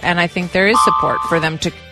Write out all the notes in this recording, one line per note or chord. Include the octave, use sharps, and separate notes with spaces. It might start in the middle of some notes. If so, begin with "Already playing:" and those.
A5 C6 D6 D#6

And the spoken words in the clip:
And I think there is support for them to,